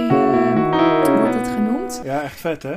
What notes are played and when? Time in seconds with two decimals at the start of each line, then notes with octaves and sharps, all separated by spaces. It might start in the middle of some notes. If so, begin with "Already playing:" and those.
Already playing: E4
0.10 C#3 F#4
0.33 B2 E4
0.56 D#3 F#4
0.73 E3 D#4
0.79 E4
0.91 D#3
1.02 C#4
1.08 C#3
1.21 C#3
1.25 B2 B3